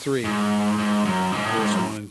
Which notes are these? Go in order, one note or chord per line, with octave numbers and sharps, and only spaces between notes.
G#2
G#2
F#2
G#2
A2
G#2
F#2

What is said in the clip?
3, verse 1 and